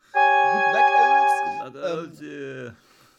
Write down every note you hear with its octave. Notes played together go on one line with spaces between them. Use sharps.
G4 C#5 G#5